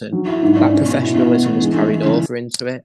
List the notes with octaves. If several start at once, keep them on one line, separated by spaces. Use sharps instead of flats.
F#3
E4
G#2
D4
C#4
B2
E4
B2
B3
E3
G#3
G#3
E3
C#3